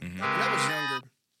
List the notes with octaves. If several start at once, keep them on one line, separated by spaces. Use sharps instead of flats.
C#3 G#3 C4 G4 A#4 B4
G#5 B5 D#6 G6 A6 A#6